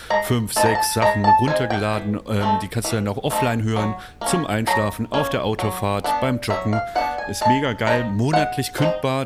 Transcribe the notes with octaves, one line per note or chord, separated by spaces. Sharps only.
G#3 A#5
C4 D#4 A5
A#5
A5
G#3 A#5
A5
C4 D#4 G#5
G5
E3
A3 C4 D#4
E3
A3 C4 D#4
F#3
A#3 C#4
F#3 A#5
A#3 C#4
F#3
B3 D4
F#3 E5
F5
B3 D4 F#5
G#5
G#3 A5
C4 D#4 A#5
G#3 F#5
C4 D#4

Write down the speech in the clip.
fünf, sechs Sachen runtergeladen. Ähm, die kannst du dann auch offline hören, zum Einschlafen, auf der Autofahrt, beim Joggen. Ist mega geil, monatlich kündbar.